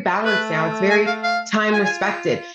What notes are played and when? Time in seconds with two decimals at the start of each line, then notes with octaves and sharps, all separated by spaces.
0.24 A3 B4
0.90 G#5
1.07 F5
1.24 F5
1.72 F4 G#5
1.85 G#5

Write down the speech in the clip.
balanced now. It's very time respected.